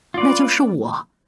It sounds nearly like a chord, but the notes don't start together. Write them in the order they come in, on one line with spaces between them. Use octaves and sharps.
F4 D5 B4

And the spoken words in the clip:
那就是我。